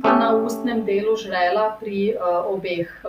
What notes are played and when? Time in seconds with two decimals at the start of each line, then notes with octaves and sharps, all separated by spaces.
0.04 A3 C#4 G4 A4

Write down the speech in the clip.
pa na ustnem delu žrela pri eh, obeh